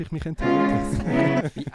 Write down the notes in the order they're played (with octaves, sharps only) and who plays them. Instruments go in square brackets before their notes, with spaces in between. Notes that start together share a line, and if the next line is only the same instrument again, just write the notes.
[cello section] B2 G#3 C#4 F4
C#3 F#3 B3 E4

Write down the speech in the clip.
ich mich enthalten? bei